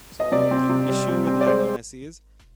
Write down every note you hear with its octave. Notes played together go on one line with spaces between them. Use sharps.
D#5
C3 D5
C4
C3
G3
C4
C4
D5
G#3 C5